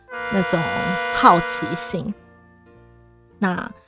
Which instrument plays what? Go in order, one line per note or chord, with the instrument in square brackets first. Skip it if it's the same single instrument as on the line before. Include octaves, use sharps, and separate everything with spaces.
[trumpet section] A#3 B4 F5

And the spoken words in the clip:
那种好奇心。那